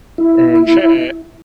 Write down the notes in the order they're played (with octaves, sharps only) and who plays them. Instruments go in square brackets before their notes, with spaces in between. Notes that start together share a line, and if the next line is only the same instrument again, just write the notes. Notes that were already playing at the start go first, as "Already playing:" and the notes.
[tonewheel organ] E4